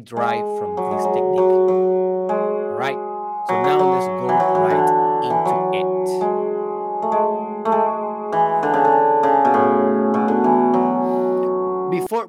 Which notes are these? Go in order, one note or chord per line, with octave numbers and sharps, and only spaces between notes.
G#3
F#3
G#3
F#3
F#3
F#3
G#3
F#3
F#3
F#3
E3
F#3
E3
D3
E3
F#3
G#3
A3
G#3
A3
G#3
E3
D3
C#3
D3
C#3
B2
A2
B2
D3
E3
F#3